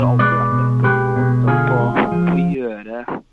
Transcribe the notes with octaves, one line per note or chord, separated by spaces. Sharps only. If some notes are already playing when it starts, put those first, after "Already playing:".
Already playing: B2
G#3 B4 D5
B2
G#3 G4 B4
B2
D3 F4 G#4
G#3
F3